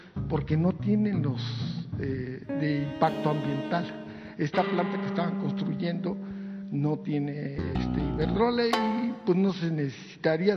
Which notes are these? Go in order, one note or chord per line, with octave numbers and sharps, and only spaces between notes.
C2 A2 C#3 G3
F#2 D#3
B2
A#2 D3 A#3 C4
C3 E3 F3 A#3
A1 F#2 A2 D3
C#4 D#4
D2 A2 G#3
G3 G4 G#4
F2
B1
B1
A#1
F3 A3 A4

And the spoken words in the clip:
porque no tienen los eh, de impacto ambiental. Esta planta que estaban construyendo no tiene este Iberdrola y pues no se necesitaría